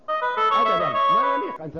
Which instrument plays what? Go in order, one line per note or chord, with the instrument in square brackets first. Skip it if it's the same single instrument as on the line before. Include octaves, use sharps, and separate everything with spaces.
[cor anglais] D#5
B4
A4
C#5
E5
D#5
C#5
B4